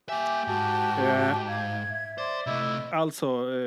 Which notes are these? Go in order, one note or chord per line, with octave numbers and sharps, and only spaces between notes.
A#3 G4 E5 G#5 D6
G#2 F#4 A5
F5 G#6
E5
C5 D5 C6
C3 A3 E4 D#5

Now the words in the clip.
Eh, alltså,